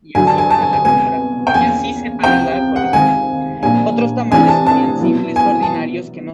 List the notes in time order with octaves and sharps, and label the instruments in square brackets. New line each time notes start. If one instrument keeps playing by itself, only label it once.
[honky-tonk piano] G2 D3 F#3 [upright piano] G#5
[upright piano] A5
G#5
A5
G#5
G#5
[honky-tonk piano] C2 B2 G#3 B3 [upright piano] G#5
[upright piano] G5
[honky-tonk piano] E2 C#3 F3 A#3 [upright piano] G#5
[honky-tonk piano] C#2 C3 F3 [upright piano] G5
[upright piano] F#5
[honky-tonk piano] C3 D#3 G#3 C4 F4 [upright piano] G#5
[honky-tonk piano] A#1 A#2 G3 A#3 D4 [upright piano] G#5
[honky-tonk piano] C3 E3 A3 D4 [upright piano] G#5
[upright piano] A5
A5
[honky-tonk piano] B2 F#3 B3 E4
[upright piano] G#5
A5